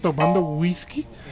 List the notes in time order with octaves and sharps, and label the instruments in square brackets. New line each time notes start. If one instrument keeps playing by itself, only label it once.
[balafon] D5 F5 G#5 C6